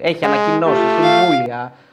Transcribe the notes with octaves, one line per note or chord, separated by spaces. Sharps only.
G#3
A3 F4 G4
F5